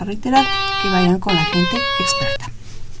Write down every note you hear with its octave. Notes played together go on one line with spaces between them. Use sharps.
G4
G#4
C5
C#5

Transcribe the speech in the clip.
a reiterar, que vayan con la gente experta.